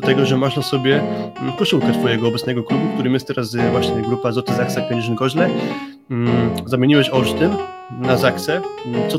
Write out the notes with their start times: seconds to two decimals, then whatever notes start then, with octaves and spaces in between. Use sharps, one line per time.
0.02 C2 C3 E3 A3 F#4
0.46 F4
0.61 F#4
0.74 F4
0.92 A2 F3 G#3
1.36 F#4
1.48 F4
1.58 A#4
1.70 B4
1.81 D#2 D#3 G3 A#3 A#4
2.03 A4
2.18 A4
2.25 A#4
2.69 C#2 C#3 F#3 A3 A4
3.58 F2 C3 D#3 F#3 A#3 G#4
3.73 G4
3.88 G4
4.03 G4
4.48 C2 C3 D#3 F#3 F#4
4.63 E4
4.77 D#4
4.93 F4
5.36 D2 C3 F3 A#3 F4
5.49 F4
5.59 D4
5.70 C#4
6.26 F2 C#3 F3 A3
6.93 D#4
7.04 E4
7.14 F2 C#3 F3 A3 F4
7.37 A4
7.45 G#4
7.52 G4
7.59 F#4
8.04 F#2 C#3 F3 G4
8.20 A4
8.27 G#4
8.49 G4
8.63 G#4
8.78 A4
8.93 C#3 E3 G#3 A#4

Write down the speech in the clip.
tego, że masz na sobie mm, koszulkę Twojego obecnego klubu, którym jest teraz y, właśnie grupa Zoty Zaksa Kędzierzyn-Koźle. Mm, zamieniłeś Olsztyn na Zaksę. Mm, co